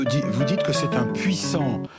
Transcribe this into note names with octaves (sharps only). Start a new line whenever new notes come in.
C#3 D5
F#3
A3 D5
D2 D5
E3 C#5
A3
G2
G2
C#3
F#3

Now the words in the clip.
vous dites que c'est un puissant